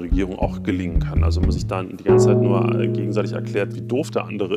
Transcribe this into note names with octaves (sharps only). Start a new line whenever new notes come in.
C#4
F#2
D3
E2
D2
A2
A#2 G#3 F#4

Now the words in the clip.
Regierung auch gelingen kann. Also wenn man sich dann die ganze Zeit nur gegenseitig erklärt, wie doof der andere